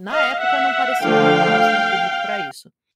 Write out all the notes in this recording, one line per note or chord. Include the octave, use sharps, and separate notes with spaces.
D#5 F5
E5 F#5
D3 F3 A3 F5 G5